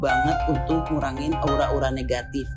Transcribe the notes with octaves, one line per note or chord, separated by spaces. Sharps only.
G#3 F#5
D3
F5
D3
F3
G#3
D3
D3
F3
G#3
D#3 D#5
D#3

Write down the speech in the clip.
banget untuk ngurangin aura-aura negatif.